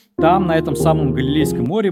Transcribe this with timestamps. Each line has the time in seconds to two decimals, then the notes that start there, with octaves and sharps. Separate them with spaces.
0.18 D#2 D#3 F4
0.71 A#4
0.80 D#2 D#3 G#4
1.00 G4
1.20 G4
1.40 C2 C3 F3 G#4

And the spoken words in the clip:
там, на этом самом Галилейском море,